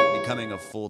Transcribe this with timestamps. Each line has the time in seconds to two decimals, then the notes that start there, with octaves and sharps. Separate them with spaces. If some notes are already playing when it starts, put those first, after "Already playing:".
Already playing: C#5